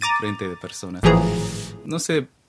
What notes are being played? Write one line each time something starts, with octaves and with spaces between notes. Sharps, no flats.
A#5 D6 A6 D#7
G#1 A2 E3 F3 G#4 A#5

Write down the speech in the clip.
frente de personas. No sé,